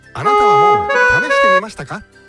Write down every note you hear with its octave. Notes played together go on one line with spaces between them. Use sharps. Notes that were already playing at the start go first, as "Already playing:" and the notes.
G#4
C#5
B4
C#5